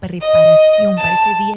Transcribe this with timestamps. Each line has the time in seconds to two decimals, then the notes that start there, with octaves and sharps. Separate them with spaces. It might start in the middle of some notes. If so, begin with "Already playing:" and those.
0.21 D#5
0.97 A5